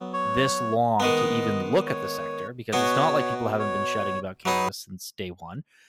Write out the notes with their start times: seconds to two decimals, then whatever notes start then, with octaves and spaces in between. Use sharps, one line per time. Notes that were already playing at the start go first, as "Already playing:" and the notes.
Already playing: F#3 B3
0.13 C#5
1.00 D#3 G#3 B3 D#5
1.86 C#5
2.73 B2 B3 F#4 C#5
3.59 C#5
4.45 F#3 D#4 G#4 B4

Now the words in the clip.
this long to even look at the sector, because it's not like people haven't been shouting about cannabis since day one.